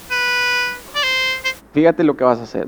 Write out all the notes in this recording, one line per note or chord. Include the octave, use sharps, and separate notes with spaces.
B4
D5
C5
C5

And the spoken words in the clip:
Fíjate lo que vas a hacer.